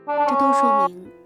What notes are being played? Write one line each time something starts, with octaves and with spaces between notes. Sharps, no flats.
D4
D4
C#4